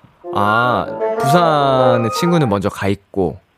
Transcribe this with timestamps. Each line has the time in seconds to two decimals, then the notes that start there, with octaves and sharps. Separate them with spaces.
0.25 F3
0.41 F6
0.63 G2
0.84 A2
1.00 A3
1.16 A#3
1.44 G3
1.59 D2
1.77 C4
1.92 D#6
2.16 A#4
2.28 G5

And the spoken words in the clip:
아, 부산의 친구는 먼저 가 있고.